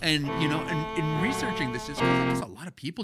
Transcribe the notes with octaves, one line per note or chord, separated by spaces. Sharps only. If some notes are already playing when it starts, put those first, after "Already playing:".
C3 E3 A3
A3
A#2 F#3
C3 F3 A#3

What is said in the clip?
and you know, and in researching this, is because I guess a lot of people